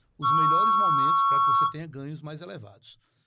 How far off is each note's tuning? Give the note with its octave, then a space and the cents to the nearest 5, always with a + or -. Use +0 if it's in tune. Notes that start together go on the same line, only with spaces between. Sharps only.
C#6 +0 E6 +35